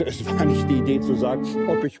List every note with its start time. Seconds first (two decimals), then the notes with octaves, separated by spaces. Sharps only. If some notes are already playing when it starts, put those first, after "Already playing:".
Already playing: E2 C#3
0.27 F#2 D3 F#3 A3 G4
0.91 D2 D3 A3 C#4
1.54 B2 A4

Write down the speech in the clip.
es, war nicht die Idee zu sagen, ob ich